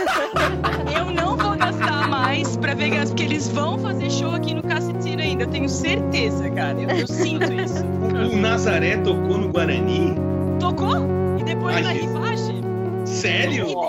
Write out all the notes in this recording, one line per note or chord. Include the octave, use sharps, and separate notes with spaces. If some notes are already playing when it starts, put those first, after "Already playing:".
A4
D#2 C#3 F3 F#4
A4
D#2 C#3 F3 F#4
D#4
C#4
D#4
A2 F3
D#4
A2 F3 C#4
C4
A#3
A#3
A2 F#3 A3
A#3
A2 F#3 A#3
C4
A#2 F3 C#4
D#4
A#2 F3 F4
F#4
F2 C#3 F#3 F#4
D#4
C#4
C4
C4
F2 C#3 F#3 C#4
A#2 F#3
A#2 F#3 D#4
F#4
F#4
F#2 C#3 F#3 F4
F#4
F#2 C#3 F#3
F#2 D#3 F#3
F#2 D#3 F#3 F#4
F4
F#4
F#2 C#3 F#3 D#4
D#4
D#4
F#2 C#3 F#3 C#4
F#4
A#2 F#3 A4
A#2 F#3
A2 F#3 F#4
F4
F#4
A2 F#3 F4